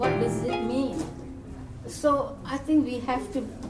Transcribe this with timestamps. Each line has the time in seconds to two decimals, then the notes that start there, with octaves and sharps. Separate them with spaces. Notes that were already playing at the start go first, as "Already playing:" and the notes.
0.03 A#2 D#3 E3 F4 G4 D5
0.48 F4 G#4 F5 G#5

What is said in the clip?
What does it mean? So I think we have to